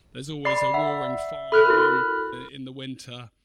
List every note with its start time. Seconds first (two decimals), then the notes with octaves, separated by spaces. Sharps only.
0.45 D5 B5 D6 C7
0.74 E5 F#5
1.52 A4 B5 F6 F#6
1.65 E4 F#4 A#4